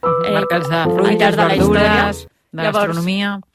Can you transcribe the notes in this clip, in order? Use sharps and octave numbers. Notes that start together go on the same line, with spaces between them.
B4 B5 D6 E6
F3 A4
E2 C#3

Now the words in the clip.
Mhm. Mercats de fruites, de verdures, de gastronomia.